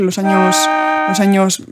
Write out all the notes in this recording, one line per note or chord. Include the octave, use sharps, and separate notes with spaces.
D#4 G5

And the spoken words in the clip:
los años, los años